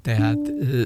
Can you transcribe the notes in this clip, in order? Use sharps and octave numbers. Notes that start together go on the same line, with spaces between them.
D4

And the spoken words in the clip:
Tehát